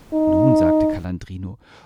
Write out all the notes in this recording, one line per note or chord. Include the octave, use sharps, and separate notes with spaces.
D#4